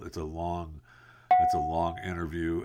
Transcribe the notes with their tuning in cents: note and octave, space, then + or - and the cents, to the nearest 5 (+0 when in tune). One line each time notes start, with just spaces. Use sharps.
F#5 -20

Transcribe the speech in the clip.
it's a long it's a long interview,